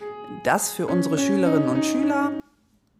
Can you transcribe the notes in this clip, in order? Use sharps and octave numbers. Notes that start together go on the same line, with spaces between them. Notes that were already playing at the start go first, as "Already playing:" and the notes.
Already playing: G#4
C#4
C#4
D#4
D#4
C#4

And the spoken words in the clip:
dass für unsere Schülerinnen und Schüler